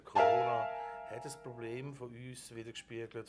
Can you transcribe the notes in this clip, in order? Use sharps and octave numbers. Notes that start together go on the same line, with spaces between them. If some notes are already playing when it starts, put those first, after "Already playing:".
A#4 E5 F5 G#5 A5